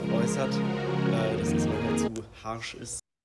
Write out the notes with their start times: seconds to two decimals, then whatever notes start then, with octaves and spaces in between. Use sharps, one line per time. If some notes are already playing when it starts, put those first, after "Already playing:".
Already playing: C#3 F3 G#3 A#4
0.23 A#4
0.58 F#4
1.25 F2 D#3 A#3 D#4
1.60 G#4